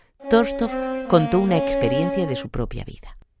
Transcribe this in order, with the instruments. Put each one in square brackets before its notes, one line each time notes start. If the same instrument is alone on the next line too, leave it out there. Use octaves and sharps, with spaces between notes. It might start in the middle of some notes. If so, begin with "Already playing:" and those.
[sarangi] C#4
C4
A#3
C#4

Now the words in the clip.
Torstov contó una experiencia de su propia vida.